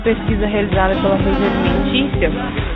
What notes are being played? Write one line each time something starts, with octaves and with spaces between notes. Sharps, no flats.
G#1 G2 E3
G#1 G2 E3
G#1 G2 E3 C4
C#4
C4
G#1 G2 E3 C4
A#3
C#4
G1 G2 G3 C4 G4
G1 G2 G3 C4 G4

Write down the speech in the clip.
pesquisa realizada pela rede alimentícia